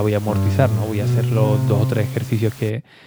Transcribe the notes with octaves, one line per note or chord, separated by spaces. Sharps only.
G2
A2
B2
C3